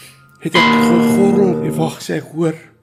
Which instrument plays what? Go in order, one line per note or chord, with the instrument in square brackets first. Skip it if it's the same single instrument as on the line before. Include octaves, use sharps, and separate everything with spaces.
[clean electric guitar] D#2 B2 A#3 B5 C6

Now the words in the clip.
het ek gegorrel en wag sê ek hoor